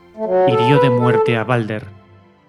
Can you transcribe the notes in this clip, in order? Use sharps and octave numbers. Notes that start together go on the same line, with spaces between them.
A3
F#3
A4
B4
A4